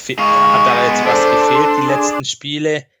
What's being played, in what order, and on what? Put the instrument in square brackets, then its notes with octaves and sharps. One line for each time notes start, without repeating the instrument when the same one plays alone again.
[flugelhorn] G#3 [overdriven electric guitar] D#4 F5 [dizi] C#6
[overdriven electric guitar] B3 D#4
[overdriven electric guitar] D4 [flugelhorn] A4 [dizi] C5
[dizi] C6
[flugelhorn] G#4